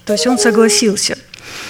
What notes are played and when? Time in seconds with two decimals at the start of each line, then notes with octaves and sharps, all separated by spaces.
0.09 D#5
0.18 A#4
0.27 F#5
0.37 G#4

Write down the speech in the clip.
То есть Он согласился.